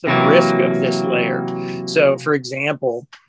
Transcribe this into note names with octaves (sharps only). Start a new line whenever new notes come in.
C3 E3 F#3 A#3